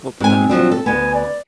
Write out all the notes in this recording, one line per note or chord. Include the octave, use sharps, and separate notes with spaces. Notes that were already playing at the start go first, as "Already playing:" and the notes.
G#2 C4 G#5
F3 F#3 D4
A4
D2 B3 G#5
D5